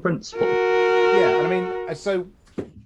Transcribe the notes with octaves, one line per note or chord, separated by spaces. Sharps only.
F#4 A#4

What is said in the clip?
principle. Yeah. And I mean, uh, so